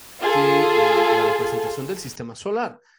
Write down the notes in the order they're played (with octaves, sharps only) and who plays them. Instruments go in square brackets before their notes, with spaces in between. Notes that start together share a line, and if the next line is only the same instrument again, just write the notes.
[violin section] F4 G#4 A4